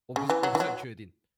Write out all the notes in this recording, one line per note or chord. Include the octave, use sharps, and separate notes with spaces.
C#3
E3
F#3
E3
F#3